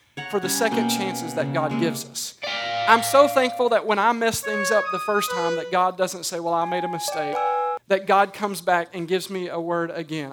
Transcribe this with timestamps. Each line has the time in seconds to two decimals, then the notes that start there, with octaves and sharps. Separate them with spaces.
0.17 C#5 F#5 A#5
0.43 G3 C#4
0.71 B2 A#3 F#4 G5
1.40 C#3
1.70 C3 G#3 A#3
2.44 D5 F5
4.43 C#5
4.82 D#6
5.28 B4
6.62 G#5
7.08 D5 G5
7.33 B4 F#5 G#5 E6